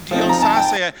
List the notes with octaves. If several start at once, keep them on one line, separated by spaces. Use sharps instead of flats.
F3 C4 D#4
A#5
A5
G5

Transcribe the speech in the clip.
Dios hace.